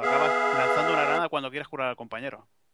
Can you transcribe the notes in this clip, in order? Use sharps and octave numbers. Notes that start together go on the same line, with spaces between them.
B3 G#4 E5 F5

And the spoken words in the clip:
Acabas lanzando una granada cuando quieres curar al compañero.